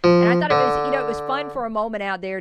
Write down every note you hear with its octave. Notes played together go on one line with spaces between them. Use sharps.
F3
D3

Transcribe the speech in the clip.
and I thought it was you know it was fun for a moment out there